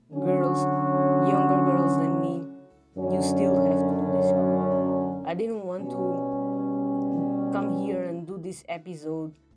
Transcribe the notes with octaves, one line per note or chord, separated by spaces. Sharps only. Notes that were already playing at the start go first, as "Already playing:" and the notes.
D3 F#3 C#4 F#4
F#2 D3 F#3 C#4
B2 G3 C#4